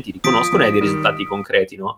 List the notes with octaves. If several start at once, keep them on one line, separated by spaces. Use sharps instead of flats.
F3 D#6 B6 D7
F3
D#3 G3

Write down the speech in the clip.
ti riconoscono e hai dei risultati concreti, no?